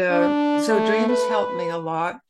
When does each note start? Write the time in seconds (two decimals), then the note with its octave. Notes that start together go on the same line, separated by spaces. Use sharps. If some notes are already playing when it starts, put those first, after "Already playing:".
0.10 D4
0.69 A3
1.09 B4